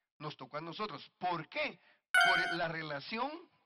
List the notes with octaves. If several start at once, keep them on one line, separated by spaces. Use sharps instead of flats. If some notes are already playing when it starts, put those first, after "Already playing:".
F5 F#5 G6